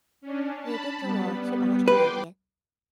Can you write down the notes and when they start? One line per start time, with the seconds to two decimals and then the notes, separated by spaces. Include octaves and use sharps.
0.21 C#4 D4
0.62 A5 B5
1.01 G3 B3
1.88 B4 G5 C6 D6